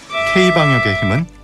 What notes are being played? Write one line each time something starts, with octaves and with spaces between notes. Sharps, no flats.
E5 D6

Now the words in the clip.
K방역의 힘은